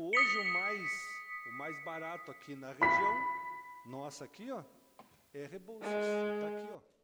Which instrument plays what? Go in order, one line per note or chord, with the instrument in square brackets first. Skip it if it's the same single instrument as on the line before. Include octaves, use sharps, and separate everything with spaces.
[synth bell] D#6 B6 C#7
[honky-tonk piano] B5 B6
[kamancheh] G#3